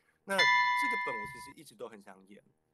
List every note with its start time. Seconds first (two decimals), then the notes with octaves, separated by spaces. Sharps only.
0.38 B5 A6 C7